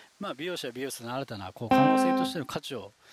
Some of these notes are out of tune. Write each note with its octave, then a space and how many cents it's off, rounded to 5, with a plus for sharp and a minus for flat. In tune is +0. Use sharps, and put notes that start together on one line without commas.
G#3 +0 C4 +0 G5 -20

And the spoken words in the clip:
まあ、美容師や美容室の新たなこう可能性としての価値を、